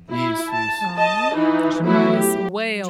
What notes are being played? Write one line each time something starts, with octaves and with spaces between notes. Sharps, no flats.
E4
A5
D#5 A5
E3 D#4
F#3 A3 B3 E4 F#4
G4